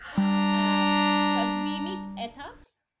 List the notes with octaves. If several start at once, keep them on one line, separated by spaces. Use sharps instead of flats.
G3 D4 A#5